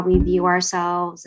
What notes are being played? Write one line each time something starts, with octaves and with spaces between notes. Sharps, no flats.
C4
D4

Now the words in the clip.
we view ourselves